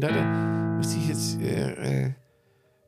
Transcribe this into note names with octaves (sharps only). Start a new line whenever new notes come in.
A2 E3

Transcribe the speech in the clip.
da, da müsste ich jetzt. Äh,